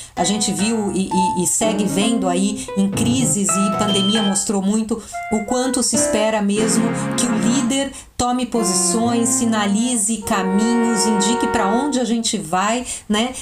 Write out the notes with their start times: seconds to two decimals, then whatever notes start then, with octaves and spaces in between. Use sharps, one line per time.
0.17 B3
0.59 A#2
1.11 A5
1.61 F#3 D4 D#4 G#4
1.89 C#4 D#4
2.02 C4 F5
2.68 B4
2.93 E2 A2 C#3 A3 B3
3.19 C2 D#3 C4
3.49 F3 E5 G#5 E6
3.72 B2 F#5
3.88 B2 D4 D#4 G7
4.15 D#3 D#5 G5 G#5
5.13 F5
5.49 B4
5.94 C4 D4 E4
6.55 C#3 F3 G#3 A#3 C4
8.54 F#3 F4
9.02 A#2 C4
9.52 A#3
10.25 G#1 F#4 A#4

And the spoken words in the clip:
A gente viu e, e, e segue vendo aí em crises e pandemia mostrou muito o quanto se espera mesmo que o líder tome posições, sinalize caminhos, indique para onde a gente vai, né?